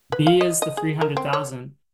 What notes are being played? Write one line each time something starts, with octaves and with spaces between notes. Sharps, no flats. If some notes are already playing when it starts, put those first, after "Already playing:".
B4
F5
D#5
D#5
G#4
A#4
C4
C#5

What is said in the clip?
B is the three hundred thousand,